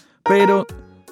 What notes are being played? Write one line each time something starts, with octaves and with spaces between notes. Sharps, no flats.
A#4
A#4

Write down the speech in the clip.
pero